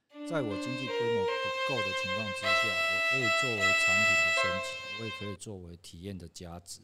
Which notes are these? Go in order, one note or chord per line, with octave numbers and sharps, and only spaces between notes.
D4
C5
A#4
C5
E5
E5
E5
C5